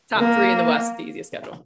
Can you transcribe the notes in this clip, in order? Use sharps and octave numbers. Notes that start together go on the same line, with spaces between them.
A#3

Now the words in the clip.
top three in the West with the easiest schedule.